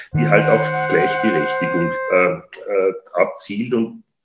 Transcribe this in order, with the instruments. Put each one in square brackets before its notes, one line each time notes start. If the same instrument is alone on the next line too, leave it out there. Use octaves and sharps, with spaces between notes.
[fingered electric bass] D#3 [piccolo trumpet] C5 [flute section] F#5 F#6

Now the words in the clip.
die halt auf Gleichberechtigung äh, äh, abzielt und